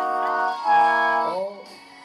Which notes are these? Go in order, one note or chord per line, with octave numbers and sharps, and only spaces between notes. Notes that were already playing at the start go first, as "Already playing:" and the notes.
Already playing: A#3 D#4 F#4
F#5
A#3 E4 G#5